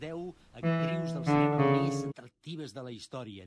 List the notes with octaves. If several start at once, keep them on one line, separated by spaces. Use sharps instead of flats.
E3
D3
C#3